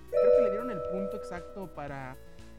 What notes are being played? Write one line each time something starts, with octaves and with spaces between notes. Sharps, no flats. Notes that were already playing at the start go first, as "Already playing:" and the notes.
B4 D5 D#5 E6